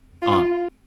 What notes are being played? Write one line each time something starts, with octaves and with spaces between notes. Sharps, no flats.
F4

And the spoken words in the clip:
啊。